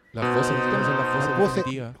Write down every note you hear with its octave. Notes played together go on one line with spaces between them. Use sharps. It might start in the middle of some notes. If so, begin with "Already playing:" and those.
B2 D#4 C5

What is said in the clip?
Las voces ni siquiera son las voces voces- definitivas.